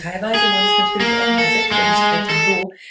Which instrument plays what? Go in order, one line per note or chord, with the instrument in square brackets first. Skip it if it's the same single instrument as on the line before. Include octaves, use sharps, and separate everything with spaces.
[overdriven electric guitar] G#4
A#3
A4
G#3
A4